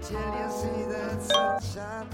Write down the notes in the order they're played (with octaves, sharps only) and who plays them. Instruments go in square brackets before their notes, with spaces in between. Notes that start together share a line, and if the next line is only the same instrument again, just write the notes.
[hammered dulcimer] G#3
B2
[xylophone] D5 C#6 [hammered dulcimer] D#5 G5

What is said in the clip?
till you see that sunshine